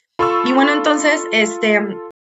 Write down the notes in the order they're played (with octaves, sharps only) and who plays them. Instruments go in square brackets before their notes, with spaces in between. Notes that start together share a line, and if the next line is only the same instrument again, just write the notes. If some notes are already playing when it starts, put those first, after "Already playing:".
[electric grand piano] F4 A4 [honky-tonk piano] B5 C#6 E6